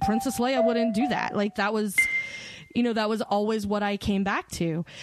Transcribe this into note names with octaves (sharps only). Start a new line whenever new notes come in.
G5
E5
F#5
C7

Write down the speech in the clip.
Princess Leia wouldn't do that. Like that was, you know, that was always what I came back to.